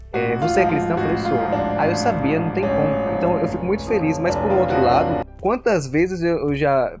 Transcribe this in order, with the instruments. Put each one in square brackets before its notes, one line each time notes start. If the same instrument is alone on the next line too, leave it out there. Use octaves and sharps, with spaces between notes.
[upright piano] A1 F#4
F4
G#2 F3
F4
A1 F#4
F4
G#2 F3
D4
A1
G#2 F3
A1 C#4
G#2 F3
F1
F2 F3
F1 D4
F4
F2 F3 F#4
D4